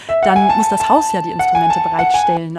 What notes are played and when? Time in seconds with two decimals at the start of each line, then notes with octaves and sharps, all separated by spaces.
0.09 E5
0.23 F#5
0.36 G#5
0.49 A5
0.80 A5
1.39 F#5
1.55 G#5
1.70 A5
1.99 F#5
2.14 G#5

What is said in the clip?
dann muss das Haus ja die Instrumente bereitstellen,